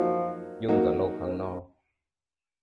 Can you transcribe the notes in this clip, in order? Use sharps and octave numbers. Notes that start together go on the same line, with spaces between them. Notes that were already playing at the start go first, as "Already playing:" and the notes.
Already playing: F3 F#3 A#3 D#4 F#4
F#3 A#3 D#4 F#4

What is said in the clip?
ยุ่งกับโลกข้างนอก